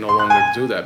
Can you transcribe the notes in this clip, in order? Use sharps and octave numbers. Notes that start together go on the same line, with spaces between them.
C6
F#6
G#5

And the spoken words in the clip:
no longer do that